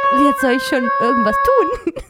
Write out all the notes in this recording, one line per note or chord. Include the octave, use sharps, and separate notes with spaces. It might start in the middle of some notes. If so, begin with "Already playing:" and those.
Already playing: C#5
C5
C#5
C#5